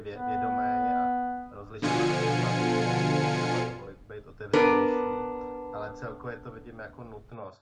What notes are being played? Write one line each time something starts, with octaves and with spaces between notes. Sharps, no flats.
B3
B2 D3 F3 F4 G#5 C#7
B3 D4 A#4 B4